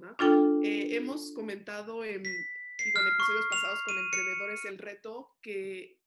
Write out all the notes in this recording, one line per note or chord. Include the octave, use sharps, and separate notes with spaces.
D4 F4 A4 G5
B6
C7
F6
C#6
F7
D#7
C#7